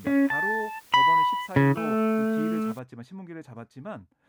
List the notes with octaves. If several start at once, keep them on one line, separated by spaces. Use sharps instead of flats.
C#4
A5
B5
C#3
A3